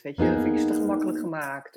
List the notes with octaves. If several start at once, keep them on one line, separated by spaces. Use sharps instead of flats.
A#3 B3 D#4 G#4